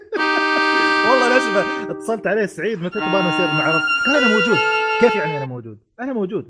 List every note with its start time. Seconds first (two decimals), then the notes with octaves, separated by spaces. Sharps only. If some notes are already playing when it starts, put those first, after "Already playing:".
0.17 D#4 G4
2.98 D#3 F6
4.13 B4
4.51 A4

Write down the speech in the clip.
والله نشبه اتصلت عليه سعيد متى تبغى نسير المعرض؟ قال أنا موجود. كيف يعني أنا موجود؟ أنا موجود.